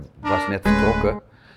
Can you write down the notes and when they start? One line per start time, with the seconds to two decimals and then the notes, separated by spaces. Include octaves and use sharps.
0.24 D4 A#4
0.65 D1 G#3 A3 C#4 B4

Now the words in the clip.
was net vertrokken,